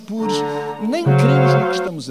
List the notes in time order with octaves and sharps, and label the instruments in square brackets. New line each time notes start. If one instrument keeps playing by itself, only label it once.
[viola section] D3 A#5
[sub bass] C#3 [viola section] F#3 C5 F5